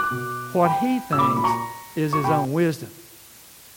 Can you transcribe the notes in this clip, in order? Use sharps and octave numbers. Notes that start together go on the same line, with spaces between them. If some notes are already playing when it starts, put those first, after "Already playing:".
Already playing: D6 F#6
B2
G5 B5
E6
A#2 B5 D6
B5
A#5 C#6
C#6
B2 G5 B5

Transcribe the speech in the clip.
what he thinks is his own wisdom.